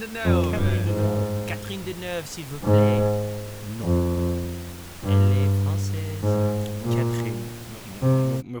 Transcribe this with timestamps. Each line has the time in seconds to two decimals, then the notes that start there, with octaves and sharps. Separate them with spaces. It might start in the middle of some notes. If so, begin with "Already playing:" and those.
0.25 F2
0.55 G2
0.84 G#2
2.64 G#2
3.84 F2
5.03 G2
6.23 G#2
6.82 A#2
8.02 C3